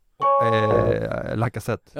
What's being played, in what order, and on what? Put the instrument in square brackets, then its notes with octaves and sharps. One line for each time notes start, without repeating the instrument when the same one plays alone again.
[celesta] C#5 G#5 C#6
[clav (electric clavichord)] A#1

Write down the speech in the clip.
Eh, Lacazette.